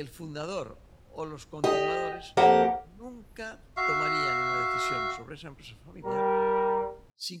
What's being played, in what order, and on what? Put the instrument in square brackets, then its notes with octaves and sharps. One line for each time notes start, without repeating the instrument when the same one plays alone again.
[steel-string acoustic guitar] G4 D#5
F2 A#3 G4 F#5
[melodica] F#4 E5 F5
[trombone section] G3 A#4